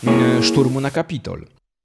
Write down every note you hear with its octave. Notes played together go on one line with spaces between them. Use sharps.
A#3 E4 G#4 C#5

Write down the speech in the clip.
y, szturmu na Kapitol?